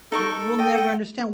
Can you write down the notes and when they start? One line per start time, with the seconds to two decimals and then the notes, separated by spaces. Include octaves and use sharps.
0.12 D#4 A4 A#4 C#6
0.59 D#5 G5
0.75 F#5 G5